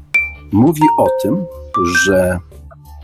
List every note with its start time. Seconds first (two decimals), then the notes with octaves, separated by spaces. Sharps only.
0.14 D7
0.81 A#5
1.06 C5
1.74 D6
1.95 G6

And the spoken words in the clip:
mówi o tym, że